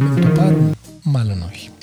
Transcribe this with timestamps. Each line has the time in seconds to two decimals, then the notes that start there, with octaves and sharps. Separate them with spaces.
0.01 C#3
0.17 F3
0.26 D#3
0.50 D#3